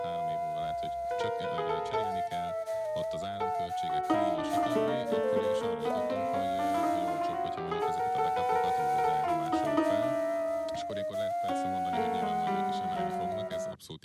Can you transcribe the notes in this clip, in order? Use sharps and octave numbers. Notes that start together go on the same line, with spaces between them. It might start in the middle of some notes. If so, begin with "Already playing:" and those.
Already playing: B4 F5
B4
A#4
B4
G#4
A4
A4 E5
F#5
F5
F5
E5
E5
D#5
E5
F5
A4 F#5
F5
F#5
F#4
F#5
D#4
E4 F5
D4
F5
D#4
D4
E5
A3
A#3 D#5
D5
A3
C5
A3
C5
A#3 A#4
A#4
B3
E5
D#5
C4
F5
C#4
D4
E4
D#4
F4
F4
F#4
G4
G#4
A4 F#5
A#4
A4
B4
A4
A#4
A#4
A#4
A4
F4
E4 F5
F#5
D#4
D4 E5
D#4
E5
D4
F5
D5
D#5
E5
F5
C#4 F#5
A#3
A3
G#3
G3
F#3 F5
F#5
F5
E5
E5